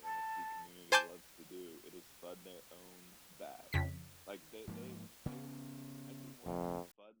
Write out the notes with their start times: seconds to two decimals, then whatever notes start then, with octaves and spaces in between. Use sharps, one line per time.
0.04 A5
0.92 C5 G#5 A5 D6 G6
3.73 F2 C#3 B6
4.67 G#2 F3 A#3
5.26 C#3 B3 C#4
6.46 F1 A#1 F2